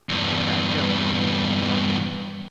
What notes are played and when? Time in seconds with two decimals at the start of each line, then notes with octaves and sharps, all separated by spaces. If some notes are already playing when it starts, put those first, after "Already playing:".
0.09 E2 G2